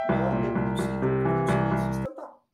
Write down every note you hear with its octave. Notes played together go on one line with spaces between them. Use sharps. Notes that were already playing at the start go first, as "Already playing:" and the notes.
Already playing: E5 G5
C2
A#2
C2
C2
C3
E3
C2
C2